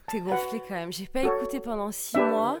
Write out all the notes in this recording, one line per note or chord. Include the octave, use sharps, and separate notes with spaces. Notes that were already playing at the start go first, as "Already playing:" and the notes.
A5
F#4 B4 F#5
F#4 A4 C#5
D4 G4 B4 E5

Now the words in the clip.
T'es gonflé quand même. J'ai pas écouté pendant six mois.